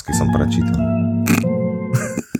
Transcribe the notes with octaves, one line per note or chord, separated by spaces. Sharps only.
G#5
G#2 F3 A#3 A5
G#5
F5
G#2 F3 A#3 E5
B2 F#3 A3 C5